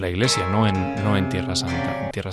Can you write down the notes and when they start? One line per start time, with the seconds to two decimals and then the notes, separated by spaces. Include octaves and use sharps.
0.23 G#3 A4 A#4 C#5 E5
0.75 C#3
0.97 C3 F5
1.67 C#3 F#3 G4 D5 C6